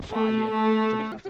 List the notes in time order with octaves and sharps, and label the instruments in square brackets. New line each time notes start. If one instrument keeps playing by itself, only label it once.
[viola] A3
A3